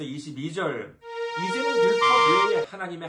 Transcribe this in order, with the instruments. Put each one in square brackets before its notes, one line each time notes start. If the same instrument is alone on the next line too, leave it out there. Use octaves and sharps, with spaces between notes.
[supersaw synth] A#4
[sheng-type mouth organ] C6 D6